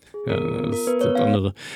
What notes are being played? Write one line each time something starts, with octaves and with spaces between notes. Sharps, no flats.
G#4
B3 A#4
F4
B3
B3 A#4
B3 B4
B3 C#5
B3 F5